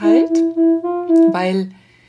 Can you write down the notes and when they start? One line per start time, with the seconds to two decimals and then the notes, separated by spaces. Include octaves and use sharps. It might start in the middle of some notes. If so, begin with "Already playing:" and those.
0.03 E4
0.29 E4
0.56 E4
0.83 F4
1.09 E4